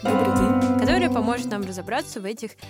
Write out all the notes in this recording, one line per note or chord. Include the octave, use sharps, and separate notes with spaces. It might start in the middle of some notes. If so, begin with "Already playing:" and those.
G2 B3 C4 F5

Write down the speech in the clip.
Добрый день. Которая поможет нам разобраться в этих